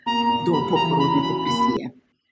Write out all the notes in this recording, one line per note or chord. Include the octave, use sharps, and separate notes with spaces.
A#3 A#5
A#2
G3 B5
E3 A#5
C#4 B5
F#3 B5
A#3 B5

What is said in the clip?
do poporodne depresije.